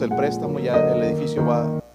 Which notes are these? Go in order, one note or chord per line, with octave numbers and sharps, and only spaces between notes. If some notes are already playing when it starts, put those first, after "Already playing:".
Already playing: A#2 F3 G#3
A#2 F3 G#3 F#5
D3 F#3 A#3
D3 F#3 A#3 D#5
D#3 A#3
D#3 A#3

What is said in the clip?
el préstamo, ya el edificio va,